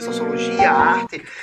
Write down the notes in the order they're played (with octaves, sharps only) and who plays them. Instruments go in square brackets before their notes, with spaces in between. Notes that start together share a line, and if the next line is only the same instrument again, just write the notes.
[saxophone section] B2 F#3 A#3
[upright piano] G5
A#5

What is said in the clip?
sociologia, arte,